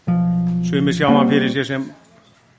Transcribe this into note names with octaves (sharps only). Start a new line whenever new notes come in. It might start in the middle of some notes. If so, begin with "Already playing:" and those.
B1 F3
G3 A#3 C4 C#4 F#5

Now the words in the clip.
sumi sjá hann fyrir sér sem